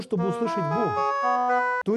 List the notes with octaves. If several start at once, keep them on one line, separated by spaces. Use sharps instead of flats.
A#3
E4
G#4
C#5
B3
B4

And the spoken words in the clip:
чтобы услышать Бога. То